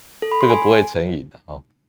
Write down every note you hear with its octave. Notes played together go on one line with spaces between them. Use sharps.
A4
B5
C6
G#5